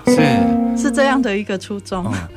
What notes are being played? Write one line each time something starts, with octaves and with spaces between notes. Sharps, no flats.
B3
A#3 C4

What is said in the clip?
是。是这样的一个初衷。